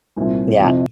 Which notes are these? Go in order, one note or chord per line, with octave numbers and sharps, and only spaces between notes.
C2 A#2 F3 C4 E4
F2 C3 F3 C4 E4